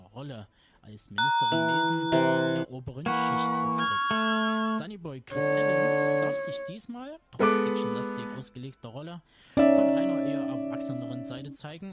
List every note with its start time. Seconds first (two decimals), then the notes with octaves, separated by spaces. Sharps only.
1.18 A#5 F#6
1.52 E3
2.12 C3 E3 G4
3.06 E3 A#3 F#5 B5 C#6
3.78 F6 G#6
4.11 A3
5.34 D3 C#5
7.39 G#3 B3 A4 B4 D6
9.57 C#4 D#4 D5 E5